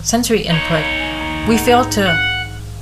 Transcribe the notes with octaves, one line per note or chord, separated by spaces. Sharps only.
D#4 C#5
F#5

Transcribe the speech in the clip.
sensory input, we fail to